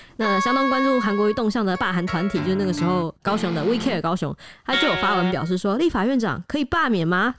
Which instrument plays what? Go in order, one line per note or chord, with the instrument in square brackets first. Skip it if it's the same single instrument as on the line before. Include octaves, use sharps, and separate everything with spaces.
[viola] C#5
[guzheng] C#5
A#4 C#5 E5 A#5
G2 D3
D3 D4
[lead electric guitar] F3 A3
[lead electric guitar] F#3 [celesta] F6 A#6 C#7